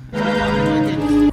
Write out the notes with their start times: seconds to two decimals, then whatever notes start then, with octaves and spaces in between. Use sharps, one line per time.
0.11 D#2 G#3 B4 F5 A#5 G6
0.49 C#3 D#4
0.94 D4 G#4